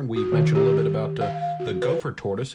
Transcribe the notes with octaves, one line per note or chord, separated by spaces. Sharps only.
F#4
D#3
G4
F5
F#4
B4